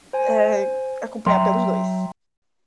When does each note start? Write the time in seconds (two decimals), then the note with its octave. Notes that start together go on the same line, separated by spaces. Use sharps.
0.13 C5 G#5
1.27 F#3 E5 G5 A#5 C6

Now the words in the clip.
é, acompanhar pelos dois.